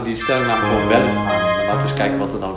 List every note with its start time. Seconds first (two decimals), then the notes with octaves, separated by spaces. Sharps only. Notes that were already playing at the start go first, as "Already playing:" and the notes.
0.20 D6 E6 G6 A6 C7
0.61 G#2 G#5 C6
1.27 D#5 C6 G#6
1.72 C#3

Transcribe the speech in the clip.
we die stellingname gewoon wel eens aannemen. En laten we eens kijken wat er dan